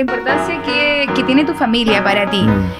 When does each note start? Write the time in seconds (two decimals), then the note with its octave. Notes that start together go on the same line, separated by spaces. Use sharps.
0.08 F#4 A#4
0.28 F#2 D#3 F#3 E4 G#4
0.68 B3
1.08 F#2 D#3 F#3
1.88 B2 C#4
1.91 F#3
2.08 C#4
2.27 C#4
2.48 B3 D#4